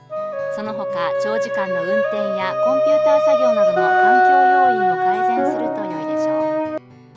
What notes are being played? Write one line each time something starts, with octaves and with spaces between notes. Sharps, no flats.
D#5
C#5
D#5
F#4
C#4
D#4